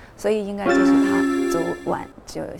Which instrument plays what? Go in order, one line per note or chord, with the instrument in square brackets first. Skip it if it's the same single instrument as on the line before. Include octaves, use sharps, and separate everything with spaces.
[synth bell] C#4 F4 G4 E6 A6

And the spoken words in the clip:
所以应该这是它昨晚就